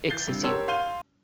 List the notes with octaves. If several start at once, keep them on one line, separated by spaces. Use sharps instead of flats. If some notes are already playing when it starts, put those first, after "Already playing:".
E3 G6 A6 C7 G7
G2 C3
G4 A#4 C#5 A5 C6 E6
F5 C6 G6 D#7 G7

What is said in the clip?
excesivo.